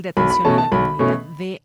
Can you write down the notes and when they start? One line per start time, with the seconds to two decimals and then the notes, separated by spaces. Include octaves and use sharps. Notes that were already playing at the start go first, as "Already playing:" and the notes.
0.17 B1 B5
0.30 B5
0.45 B2 A3 C#4 A5
0.58 A5
0.72 B1 B5
0.99 B2 A3 C#4